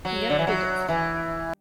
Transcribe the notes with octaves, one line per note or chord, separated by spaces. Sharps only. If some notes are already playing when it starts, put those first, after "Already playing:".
F#3
D3
E3
F#3
E3